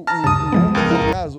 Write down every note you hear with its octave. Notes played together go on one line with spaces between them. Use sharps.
A5 A#5 F6 A#6
D2 G2 C#3 A5 D#6
F3 G#3 B3
C#2 A#4
E4 A#5